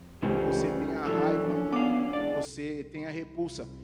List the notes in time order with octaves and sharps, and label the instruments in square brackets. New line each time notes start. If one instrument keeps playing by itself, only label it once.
[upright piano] C#2 [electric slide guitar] E3 C#4 C5 [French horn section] G3 A3 G4
[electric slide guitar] F2 E3 F#3 [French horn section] D4 E4 A4 [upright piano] E6
[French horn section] A#2 C#4 D4
[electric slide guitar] B3 F5 [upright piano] D6
[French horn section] E3 G#3 D4 [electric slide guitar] D5